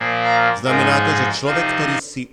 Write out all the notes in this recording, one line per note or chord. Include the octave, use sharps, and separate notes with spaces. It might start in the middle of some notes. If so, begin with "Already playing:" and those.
Already playing: A#2 F3 A#3
F5 A#5
G#2 F3 G#3 D#4 F4 A#4
G#4
C3 F3 C4 D#4 F4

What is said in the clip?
Znamená to, že človek, ktorý si